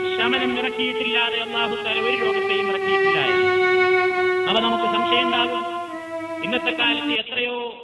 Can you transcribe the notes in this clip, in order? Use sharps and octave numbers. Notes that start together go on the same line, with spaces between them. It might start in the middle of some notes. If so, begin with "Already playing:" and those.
Already playing: F#4
A4
G#4
G4
G4
F#4
F#4
F4
F4
E4
D4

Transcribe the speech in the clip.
ശമനം ഇറക്കിയിട്ടില്ലാതെ അള്ളാഹു താല ഒരു രോഗത്തെയും ഇറക്കിയിട്ടില്ല അവ നമുക്ക് സംശയം ഉണ്ടാകും. ഇന്നത്തെ കാലത്ത് എത്രയോ